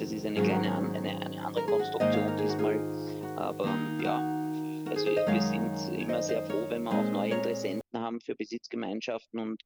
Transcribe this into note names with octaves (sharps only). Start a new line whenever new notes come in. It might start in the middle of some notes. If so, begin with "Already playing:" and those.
Already playing: F2 C3 D#3 F#4
G#2 D#3 F#3 C#4 F4 G#4
F#4 A#4
A#4 C#5
A#4
G#4
F#4
G#2 D#3 A#3 D#4 C5 D#5
C#5 F5
A#4
G#4
F#4
F4 G#4
F#4
D#3 A#3 D#4
F4
F#4
F#4 A#4
G#4 C5
G#4 C5
C5 D#5
F#2 D#3 G#3 D#4 C#5 F5
C#5
C5 D#5
C5 D#5
A#4 C#5
A#2 G#3 C4 D#4
A#4 C#5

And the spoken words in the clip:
Das ist eine kleine, eine, eine andere Konstruktion diesmal. Aber ja, also wir sind immer sehr froh, wenn wir auch neue Interessenten haben für Besitzgemeinschaften und